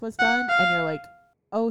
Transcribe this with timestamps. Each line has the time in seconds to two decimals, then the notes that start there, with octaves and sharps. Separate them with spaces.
0.19 F#5
0.49 F5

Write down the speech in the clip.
was done, and you're like, oh